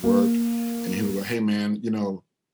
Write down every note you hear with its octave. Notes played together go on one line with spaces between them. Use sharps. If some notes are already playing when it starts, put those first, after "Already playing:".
A#3